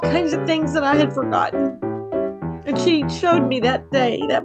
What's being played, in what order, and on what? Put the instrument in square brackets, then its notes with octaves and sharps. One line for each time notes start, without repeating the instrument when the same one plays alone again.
[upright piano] E2 B4 D5
C#3 G3
E2
C#3 G3
A2
G3 C#4 E4
A2 G4
G3 C#4 E4
E2
B2 F#3 A3 C#4
E2
B2 F#3 A3 C#4
E2
D3 F#3
A4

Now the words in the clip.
kinds of things that I had forgotten. And she showed me that day, that